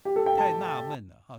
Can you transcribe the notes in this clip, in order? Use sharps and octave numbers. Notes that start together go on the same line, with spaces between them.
G4
A4
G5
A5